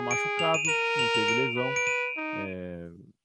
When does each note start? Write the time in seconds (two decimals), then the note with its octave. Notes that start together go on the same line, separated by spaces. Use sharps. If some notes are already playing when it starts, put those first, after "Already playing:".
Already playing: G#4
0.11 D7
0.39 F7
0.54 D#7
0.65 D#7
0.69 A#4 F7
0.99 F7
1.14 F7
1.28 D7
1.57 B4
1.76 D7
1.87 D#7
2.17 D#4